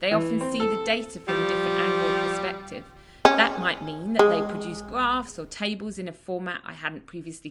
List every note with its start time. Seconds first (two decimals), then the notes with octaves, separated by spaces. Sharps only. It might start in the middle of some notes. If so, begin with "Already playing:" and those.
0.11 E3
0.41 C4
0.60 A4
1.27 F3 G3
3.25 C#4
4.19 G#3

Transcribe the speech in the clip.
They often see the data from a different angle or perspective. That might mean that they produce graphs or tables in a format I hadn't previously